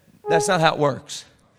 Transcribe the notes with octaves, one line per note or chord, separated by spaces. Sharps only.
G#4